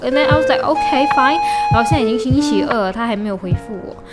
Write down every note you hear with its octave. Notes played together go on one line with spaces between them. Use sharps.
C5
G#5
A4
D4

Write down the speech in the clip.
And then I was like, OK, fine。然后现在已经星期二了，他还没有回复我，